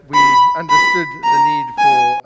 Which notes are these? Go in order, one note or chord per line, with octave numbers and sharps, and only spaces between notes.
B5
B5
A#5
G#5